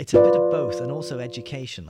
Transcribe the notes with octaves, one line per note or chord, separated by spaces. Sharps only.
F4 B4 D5